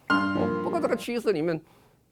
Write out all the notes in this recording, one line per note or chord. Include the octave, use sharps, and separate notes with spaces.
G2 C6 F6
F3 A#3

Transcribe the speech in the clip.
哦，不过这个趋势里面，